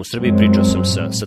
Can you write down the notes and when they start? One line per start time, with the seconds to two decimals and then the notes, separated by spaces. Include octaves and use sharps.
0.16 F#2 F3 F#3 G#3 C4
0.89 A2